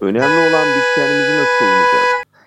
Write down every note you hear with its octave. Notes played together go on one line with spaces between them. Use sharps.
B4 G#5 B5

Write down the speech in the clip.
Önemli olan biz kendimizi nasıl savunacağız?